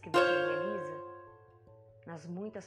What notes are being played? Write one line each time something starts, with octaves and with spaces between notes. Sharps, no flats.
F4 C5 C#5